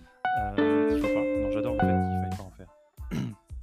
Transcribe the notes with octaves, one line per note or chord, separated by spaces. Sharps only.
F#5
A3 D4 A4
C5
F#2 F#5